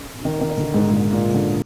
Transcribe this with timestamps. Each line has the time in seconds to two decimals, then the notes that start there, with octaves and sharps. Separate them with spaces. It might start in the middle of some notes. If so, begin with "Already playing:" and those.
0.25 D#3
0.41 D#3
0.57 D3
0.74 G#2
0.90 G#2
1.12 A#2
1.34 D3